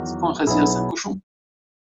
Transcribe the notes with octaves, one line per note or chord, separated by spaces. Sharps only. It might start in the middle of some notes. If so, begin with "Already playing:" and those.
Already playing: E2 D#3 F#3 F#4 A#4
B1 B2 F#3 B3 E4 G#4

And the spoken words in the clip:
C'est quoi un chazir? C'est un cochon.